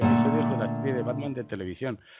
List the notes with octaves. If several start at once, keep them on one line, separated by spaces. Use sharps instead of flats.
A#2 D3 A3 F#5 A5